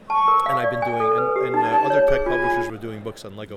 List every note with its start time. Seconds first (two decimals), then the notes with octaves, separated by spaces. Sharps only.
0.10 A5 C#6
0.28 A#4
0.46 F5
0.64 D5
0.82 G#5
1.00 A4
1.18 B4
1.36 G4
1.54 D#4 A5
1.62 G#5
1.70 D#4 A5
1.90 C#5
2.08 G#4
2.26 F4 G#5
2.44 F4